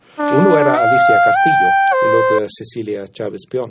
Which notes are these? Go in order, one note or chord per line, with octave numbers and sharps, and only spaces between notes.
D4
F5
G5
C5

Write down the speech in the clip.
Uno era Alicia Castillo y el otro era Cecilia Chávez Peón.